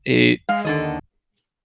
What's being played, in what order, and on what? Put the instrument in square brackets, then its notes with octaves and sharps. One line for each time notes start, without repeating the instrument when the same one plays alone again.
[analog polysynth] G#3 [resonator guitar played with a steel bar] F5
[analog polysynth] D#2 [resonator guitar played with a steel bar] D3 A4 D#5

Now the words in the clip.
Et